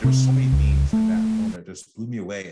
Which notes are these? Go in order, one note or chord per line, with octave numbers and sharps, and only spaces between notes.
C3
C#2
A3